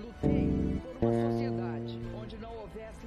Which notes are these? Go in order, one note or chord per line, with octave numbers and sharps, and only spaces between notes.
F1 C2 D3
A#2